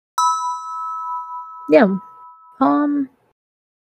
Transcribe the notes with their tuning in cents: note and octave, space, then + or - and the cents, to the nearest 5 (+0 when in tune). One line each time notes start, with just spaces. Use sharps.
B5 +0 E6 -25